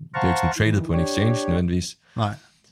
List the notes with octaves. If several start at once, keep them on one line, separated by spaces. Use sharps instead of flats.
C5 F5 F#5 A5 A#5 C#6
D#3 E3
D4 G4 C#5